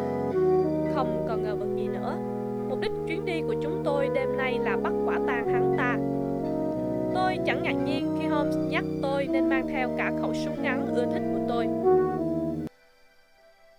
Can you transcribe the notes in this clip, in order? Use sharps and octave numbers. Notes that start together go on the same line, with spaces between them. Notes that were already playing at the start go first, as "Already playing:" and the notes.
Already playing: F#2 C#3 G#3 B3 G#4
D#2 D#3 F#3 F#4
D#4
F#4
B2 G#3 B3
G#4
D#2 D#3 A#3
A#4
B4
C#2 C#3 G#3 B3
A#4
G#4
C#2 C#3 F#3 A#3 F#4
C#4
D#4
C#2 B2 F#3 B3
E4
C#4
F#2 D#3 F#3 D#4
D#2 D#3 A#3 E4
D#4
G#2 E3 A#3 C#4
D#4
E4
E2 D#3 A#3 F#4
E4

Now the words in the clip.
Không còn ngờ vực gì nữa. Mục đích chuyến đi của chúng tôi đêm nay là bắt quả tang hắn ta. Tôi chẳng ngạc nhiên khi Holmes nhắc tôi nên mang theo cả khẩu súng ngắn ưa thích của tôi.